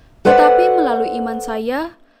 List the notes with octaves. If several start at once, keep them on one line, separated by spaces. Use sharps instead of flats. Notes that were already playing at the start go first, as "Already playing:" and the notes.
A4 B4 C5 D5 F#5